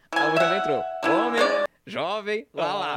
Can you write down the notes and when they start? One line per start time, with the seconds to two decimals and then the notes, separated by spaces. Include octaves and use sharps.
0.13 E3 G#5
0.36 E5 F#5
1.03 D3 E3 E4
1.37 G#3 C5 D5